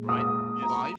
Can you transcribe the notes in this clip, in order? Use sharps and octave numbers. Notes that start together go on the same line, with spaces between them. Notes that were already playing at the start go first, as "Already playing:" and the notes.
Already playing: A#2 G#3
D#6
A#5